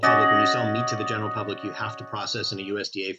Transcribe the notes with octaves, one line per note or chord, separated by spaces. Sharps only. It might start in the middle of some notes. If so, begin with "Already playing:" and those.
C#4 F#4 D5 D#5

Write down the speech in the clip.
public, when you sell meat to the general public, you have to process in a USDA